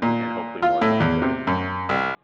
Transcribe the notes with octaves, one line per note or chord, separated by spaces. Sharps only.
A#2
F4
A2
E2
C3
F#2
C2